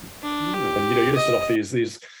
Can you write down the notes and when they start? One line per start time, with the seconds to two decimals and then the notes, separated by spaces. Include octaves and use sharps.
0.23 D4
0.53 G4
1.15 D#5